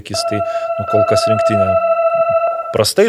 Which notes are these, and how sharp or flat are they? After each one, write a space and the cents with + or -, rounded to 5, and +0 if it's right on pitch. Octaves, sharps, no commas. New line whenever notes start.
E5 +30
E5 +15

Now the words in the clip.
akis, tai nu, kol kas rinktinė prastai